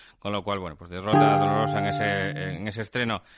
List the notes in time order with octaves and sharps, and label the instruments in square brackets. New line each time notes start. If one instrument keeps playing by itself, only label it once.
[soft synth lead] D3 [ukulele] G4 G#4 [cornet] F5